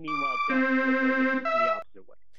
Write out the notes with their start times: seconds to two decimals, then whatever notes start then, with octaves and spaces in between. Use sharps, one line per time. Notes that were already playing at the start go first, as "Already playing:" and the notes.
0.08 D6
0.50 C4
1.45 E5